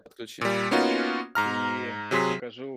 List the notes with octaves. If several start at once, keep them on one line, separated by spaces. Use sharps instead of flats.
A#2 G3
A#3 B3 C#4 D#4 F4 F#4
G#2 A#5 F6
C3 F#3 G#4 C6 B6